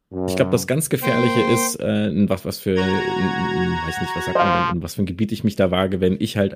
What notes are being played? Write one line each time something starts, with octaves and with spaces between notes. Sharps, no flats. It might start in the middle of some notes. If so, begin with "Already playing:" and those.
F#2
A#3 C5 G5
F#4 A#5 G#6
F3 C5 F5